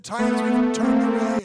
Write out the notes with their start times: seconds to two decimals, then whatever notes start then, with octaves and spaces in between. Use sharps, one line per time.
0.19 A3 B3
0.50 A3 B3
0.83 A#3 C4